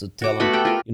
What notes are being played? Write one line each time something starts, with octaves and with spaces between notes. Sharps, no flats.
F#4 D6
A3 B3 F#4 B5
G4 A4 G5
F4 A#4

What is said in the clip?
to tell them, you